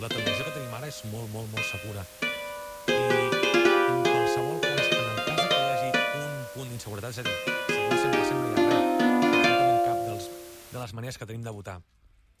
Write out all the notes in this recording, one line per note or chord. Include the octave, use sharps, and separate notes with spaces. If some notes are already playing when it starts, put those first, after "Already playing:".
C5
D5
C5 D#5
C5 D#5
B4 D5
G#4 C5
G4 B4
B4 D5
G#4 C5
F4 G#4
G4 B4
G#4 C5
B4 D5
C5 D#5
C5 D#5
F5
D#5
D5 F5
C5 D#5
B4 D5
C5 D#5
B4 D5
G#4 C5
F4 G#4
D#4 G4
D4 F4
C4 D#4
B3 D4
D4 F4
C5 D#5
D5 F5